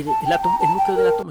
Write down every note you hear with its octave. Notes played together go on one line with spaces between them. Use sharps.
A5
G5
A#5
A5
G5
A#4